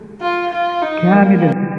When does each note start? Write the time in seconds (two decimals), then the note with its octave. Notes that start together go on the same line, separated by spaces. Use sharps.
0.21 F4
0.52 F4
0.82 D#4
1.12 A#3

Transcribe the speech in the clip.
كامل